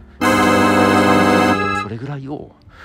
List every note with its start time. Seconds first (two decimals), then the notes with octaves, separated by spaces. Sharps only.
0.21 G2 B3 D#4 G#4 C5 F#5 C6 E6